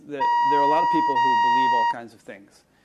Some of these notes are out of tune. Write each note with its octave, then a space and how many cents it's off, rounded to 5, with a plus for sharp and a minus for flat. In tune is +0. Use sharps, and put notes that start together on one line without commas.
A#5 +40
A#5 +20